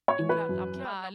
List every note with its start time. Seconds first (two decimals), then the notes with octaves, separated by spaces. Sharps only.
0.08 C#5
0.19 E3
0.29 B4
0.49 F#2